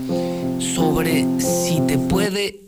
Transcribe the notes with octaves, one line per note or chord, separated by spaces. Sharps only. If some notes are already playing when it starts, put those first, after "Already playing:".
Already playing: C3
F3 C4
C3
F3 C4
C3
F3 C4
C3
F3